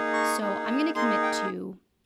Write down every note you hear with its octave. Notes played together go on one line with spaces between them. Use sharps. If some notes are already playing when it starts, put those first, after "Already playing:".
Already playing: A#3 D#4 G#4
C#6
A#3 D#4 G#4
A#3 D#4 G#4 C6
G5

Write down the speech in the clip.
So I'm going to commit to